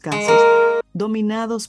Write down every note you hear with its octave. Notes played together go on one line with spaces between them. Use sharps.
G#3
A#3 A#4